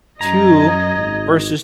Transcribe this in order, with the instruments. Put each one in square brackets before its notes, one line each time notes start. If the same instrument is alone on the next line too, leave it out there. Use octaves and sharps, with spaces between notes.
[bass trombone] F#2 [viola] D#5 [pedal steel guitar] A#5 [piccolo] G#6
[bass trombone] G#1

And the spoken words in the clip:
2, verses